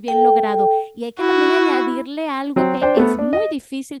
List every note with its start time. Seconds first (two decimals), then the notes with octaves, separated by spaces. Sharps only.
0.08 A4 G5
1.20 E4 F#4
2.56 F#3 C4
2.82 D4 C5 G5
2.97 A3 B3
3.19 D4
3.33 D#5